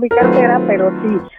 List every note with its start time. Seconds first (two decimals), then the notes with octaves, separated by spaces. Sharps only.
0.11 A#4
0.20 D#3 F#3 A3 C4 F4 B4